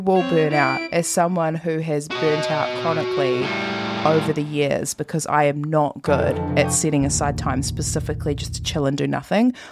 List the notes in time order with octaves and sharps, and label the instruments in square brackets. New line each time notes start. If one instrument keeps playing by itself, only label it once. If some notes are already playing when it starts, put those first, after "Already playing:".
[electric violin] C4 C#5
E4 D7
[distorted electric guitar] F#4 D#5
A2 G3
[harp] F2 D3 F#3 E4 A5 F6
E1 D4 G4
F2
C3 F3
G5 C#6 D#6 G6
[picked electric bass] F1 A#1 D#2 A#2